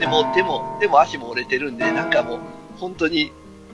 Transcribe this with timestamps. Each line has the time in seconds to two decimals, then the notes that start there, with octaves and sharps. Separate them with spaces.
0.01 C3 G3 A3
1.81 E3 G#3 A#3 E4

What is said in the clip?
でも手も、手も足も折れてるんで、なんかもう、本当に、